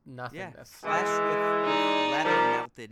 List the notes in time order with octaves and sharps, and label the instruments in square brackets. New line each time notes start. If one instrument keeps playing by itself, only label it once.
[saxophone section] E3 [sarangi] G#3
[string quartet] D#4 D5
[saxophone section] F3 G3 [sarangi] A#4